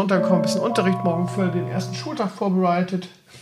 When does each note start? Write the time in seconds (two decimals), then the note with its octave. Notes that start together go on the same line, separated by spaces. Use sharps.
0.14 A3 C#5 D5 G6
0.70 B2 F5 B5 C#6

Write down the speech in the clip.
runtergekommen, ein bisschen Unterricht morgen für den ersten Schultag vorbereitet.